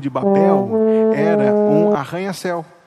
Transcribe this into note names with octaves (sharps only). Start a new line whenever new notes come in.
G3
A3
G#3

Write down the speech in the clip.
de Babel era um arranha-céu